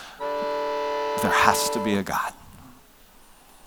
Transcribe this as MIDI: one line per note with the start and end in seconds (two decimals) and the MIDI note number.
0.21 1.98 62
0.21 1.98 69
0.21 1.98 83